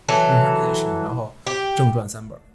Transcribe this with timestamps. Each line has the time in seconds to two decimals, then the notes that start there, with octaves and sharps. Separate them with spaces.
0.09 E3 F#3 A4
1.47 G4